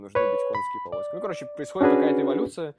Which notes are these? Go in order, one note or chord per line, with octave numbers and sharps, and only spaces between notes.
B4 C#5
B5
D5
C#4 D4 F#4 G#4 B4